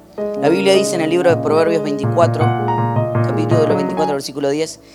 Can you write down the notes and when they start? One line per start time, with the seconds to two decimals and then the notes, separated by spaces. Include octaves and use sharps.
0.18 G#3 D#5
0.36 C#3
0.46 A#4
0.55 C#3
0.74 G#3 D#5
0.92 C#3
1.11 C#3
1.23 F#5
1.29 A#2 D#5
1.48 G#3
1.57 D#5
1.66 G#3
1.85 G#3
2.03 A#2
2.22 A#2
2.41 A#2 F#5
2.59 G#3
2.68 A#5
2.78 A#2
2.96 A#2 D#5
3.15 A#2
3.33 G#3
3.51 A#2 D#5
3.70 F#3
3.89 F#3
3.97 G#5